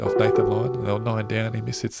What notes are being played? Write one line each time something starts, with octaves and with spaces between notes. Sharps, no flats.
G4 B4
F#4
G4
F#4 A4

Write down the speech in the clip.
off Nathan Lyon. And they were nine down. He miss hits